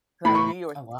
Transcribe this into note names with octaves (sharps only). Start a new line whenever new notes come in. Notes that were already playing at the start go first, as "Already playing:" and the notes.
A2 E3 B5
C#6